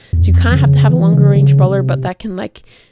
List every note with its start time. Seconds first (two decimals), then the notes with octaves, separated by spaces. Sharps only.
0.13 E2
0.21 F2
0.52 E3
0.55 C#3
0.90 E3
1.13 C#3
1.36 C#3
1.59 C3